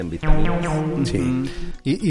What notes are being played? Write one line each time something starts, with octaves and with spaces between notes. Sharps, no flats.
D#3
F3
F3
D#3
F3